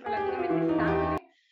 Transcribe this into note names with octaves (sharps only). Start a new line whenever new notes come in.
G#4
G4
F#4
F4
E3 E4
D#4
E2
G4